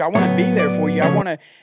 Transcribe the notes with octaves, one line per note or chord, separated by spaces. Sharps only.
A2 F#3 B3 C#5
D5
C#3 F3 A3 C#4 C#5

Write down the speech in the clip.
I want to be there for you. I want to